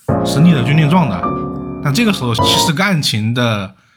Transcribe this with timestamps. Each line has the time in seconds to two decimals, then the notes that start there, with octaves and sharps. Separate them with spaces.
0.08 A#1 A#2 F3 G#3 C#4
1.23 D2 C#3 F#3 B3 D6
2.38 A#1 A2 F3 A#3 C#4 B5
2.54 A#5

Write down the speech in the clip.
是立了军令状的，但这个时候其实个案情的